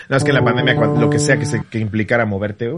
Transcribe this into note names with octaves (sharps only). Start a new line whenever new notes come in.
D3
B2
D3
D3
D3